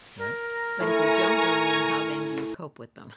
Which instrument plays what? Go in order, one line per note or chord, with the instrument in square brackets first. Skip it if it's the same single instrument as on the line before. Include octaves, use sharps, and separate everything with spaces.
[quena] A#4
[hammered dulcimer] A2 [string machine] G#5 A#5 C#6